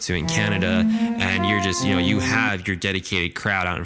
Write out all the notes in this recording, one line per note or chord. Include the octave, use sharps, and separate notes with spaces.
E3
A3
A#3
F4
C3
C3